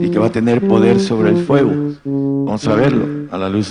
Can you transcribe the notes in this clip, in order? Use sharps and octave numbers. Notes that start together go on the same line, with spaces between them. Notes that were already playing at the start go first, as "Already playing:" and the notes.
Already playing: F3
G3
F3
D3
C#3
D3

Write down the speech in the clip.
y que va a tener poder sobre el fuego. Vamos a verlo a la luz